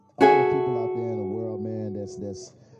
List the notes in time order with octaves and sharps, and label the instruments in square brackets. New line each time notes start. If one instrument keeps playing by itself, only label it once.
[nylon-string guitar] F#4 G#4 A4 E5 G#5